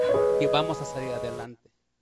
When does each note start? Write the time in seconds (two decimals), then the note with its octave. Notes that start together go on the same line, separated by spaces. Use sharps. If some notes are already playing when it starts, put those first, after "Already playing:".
Already playing: B4 D#5
0.09 C#5
0.14 G#4 B4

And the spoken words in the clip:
que vamos a salir adelante